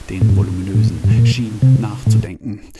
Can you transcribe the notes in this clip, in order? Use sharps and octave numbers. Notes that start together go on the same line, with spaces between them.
A2
G2
A2
G2
A2
A#2
C3
A2